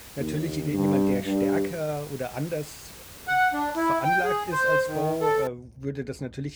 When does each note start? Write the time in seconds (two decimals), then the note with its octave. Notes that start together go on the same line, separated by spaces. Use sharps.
0.18 D#2
0.73 G2
1.24 G2
3.28 F#5
3.53 D4
3.76 E4
4.04 G5
4.24 G#4
4.52 C5
4.87 D#3
5.21 A4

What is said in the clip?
Natürlich jemand, der stärker oder anders äh, veranlagt ist als Bo, äh, würde das natürlich